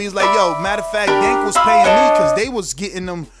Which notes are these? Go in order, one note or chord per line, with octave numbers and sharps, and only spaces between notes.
D5 E5 B5
D4 G4 A#4 B5
F4 F5 B5 E6
D4 C#5 D#5 A5